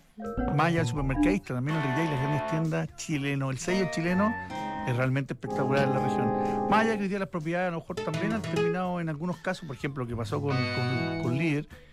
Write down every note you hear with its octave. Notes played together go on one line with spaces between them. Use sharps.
A#4 C#5 F5
A1 B3 C#4 B4 C#5 F#5
C#3
A#2 F4 A5
D#1 G#5
D4 F5 B5
A3 F#4
A#3 D#5
F#2 A5
C#2 C4 D#4
G#2 B2 D3 C4 G4 G#4
A4
E3
F#2
E3
G#4
G#2 B2
B3 F#4 D#5 F#5 C#7
E3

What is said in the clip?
allá del supermercadista, también el retail, las grandes tiendas chileno, el sello chileno es realmente espectacular en la región. Más que hoy día las propiedades a lo mejor también han terminado en algunos casos, por ejemplo, lo que pasó con, con, con Líder,